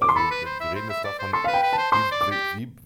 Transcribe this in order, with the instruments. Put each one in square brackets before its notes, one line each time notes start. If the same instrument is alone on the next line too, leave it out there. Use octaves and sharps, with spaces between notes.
[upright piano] D6
C6
[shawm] A4 [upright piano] B5
[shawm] B4
C5
E5
C5
E5
D5
C5
[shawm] A4 [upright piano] C6
[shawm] B4 [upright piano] F5
[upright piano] G5
[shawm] B4
[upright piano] A5
[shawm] C5
[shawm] C5 [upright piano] C6
[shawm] D5
[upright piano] D6
[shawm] G4